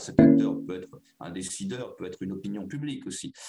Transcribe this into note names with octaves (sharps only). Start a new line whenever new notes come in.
D#3 A#3 C4 C#4 E4